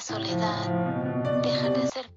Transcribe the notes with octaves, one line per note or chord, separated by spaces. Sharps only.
A2
F3
A2
F3
B2
B2
B2 D5
B2
C3 D5